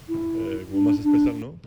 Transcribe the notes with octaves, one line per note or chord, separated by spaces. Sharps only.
E4
D4
D4